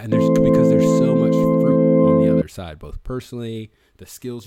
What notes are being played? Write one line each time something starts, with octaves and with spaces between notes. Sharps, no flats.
E3 A3 C4 C5